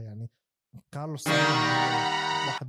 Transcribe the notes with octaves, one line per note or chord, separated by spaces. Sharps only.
D#3 G3 A#3 F#5 A#5 B5